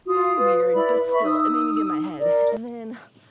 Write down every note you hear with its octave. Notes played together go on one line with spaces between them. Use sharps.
F4 F#4 D#6
B4
E4 D5 B5
E5 B5 C#6
D#4 D#6 E6
A#4 D5